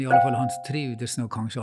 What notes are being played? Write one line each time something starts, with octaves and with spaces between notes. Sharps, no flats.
C5 F5 G5